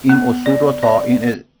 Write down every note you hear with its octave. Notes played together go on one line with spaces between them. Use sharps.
B3
D5
D5